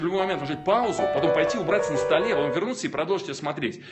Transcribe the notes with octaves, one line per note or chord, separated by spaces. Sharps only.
F#5 A#5
E5 G5
D5 F#5
C#5 E5
B4 D5
B4 D5
C#5 E5
C#5 E5
B4 D5
A#4 C#5
G4 B4
G4 B4
A#4 C#5
B4 D5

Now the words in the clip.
в любой момент нажать паузу, потом пойти убраться на столе, потом вернуться и продолжить смотреть.